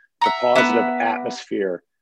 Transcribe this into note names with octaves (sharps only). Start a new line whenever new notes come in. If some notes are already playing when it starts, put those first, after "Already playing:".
E5 F#5 A#5
B3 G4 A#4 E5 F#5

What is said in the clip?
the positive atmosphere